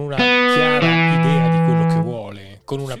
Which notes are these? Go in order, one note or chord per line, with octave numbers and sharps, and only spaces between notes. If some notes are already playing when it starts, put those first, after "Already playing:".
B3
E3